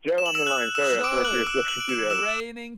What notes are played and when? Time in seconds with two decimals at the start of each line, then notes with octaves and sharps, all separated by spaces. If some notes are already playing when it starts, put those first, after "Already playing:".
0.18 E7
0.26 F#7
0.34 E6 E7
0.47 F#6 F#7
0.75 E6 E7
1.04 D6 D7
1.25 F#6 F#7
1.46 E6 E7
1.68 F#6 F#7
1.80 D7
1.89 E6 E7
2.10 E6 E7